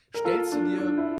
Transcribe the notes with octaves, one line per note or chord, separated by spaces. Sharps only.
A#4
F4 A4
D4
D4
E4